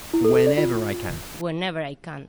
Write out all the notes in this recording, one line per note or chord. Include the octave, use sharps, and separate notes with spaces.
E4
A4
A4
D5
F4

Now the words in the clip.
Whenever I can. whenever I can.